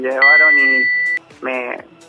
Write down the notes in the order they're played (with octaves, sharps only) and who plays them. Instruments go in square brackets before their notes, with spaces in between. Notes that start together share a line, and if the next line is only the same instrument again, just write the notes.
[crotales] B6